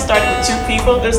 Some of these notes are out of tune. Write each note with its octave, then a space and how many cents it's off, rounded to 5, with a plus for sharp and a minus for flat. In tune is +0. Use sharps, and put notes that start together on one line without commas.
B3 +0